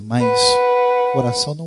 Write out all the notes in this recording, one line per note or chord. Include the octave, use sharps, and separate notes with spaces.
B4 F#5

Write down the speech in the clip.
mas o coração não